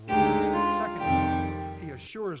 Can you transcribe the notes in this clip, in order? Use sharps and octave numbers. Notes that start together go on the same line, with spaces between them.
D2 D3 G#3 D#4 G4
F4
F2 C3 D#3 G3 G4